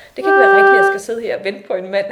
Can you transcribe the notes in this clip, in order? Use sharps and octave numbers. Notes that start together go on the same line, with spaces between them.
G4